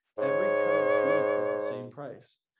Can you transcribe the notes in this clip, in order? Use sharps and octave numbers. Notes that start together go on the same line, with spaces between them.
G#2 C#5